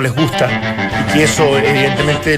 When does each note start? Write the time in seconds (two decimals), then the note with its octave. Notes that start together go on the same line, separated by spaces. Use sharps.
0.18 F3
0.33 G3
0.49 A2
0.62 A2
0.78 G2
0.93 A2
1.08 G2
1.23 A2
1.37 C3
1.53 A2
1.64 A2
1.75 G3
1.86 G3
1.97 F3
2.08 D3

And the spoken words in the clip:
les gusta y que eso evidentemente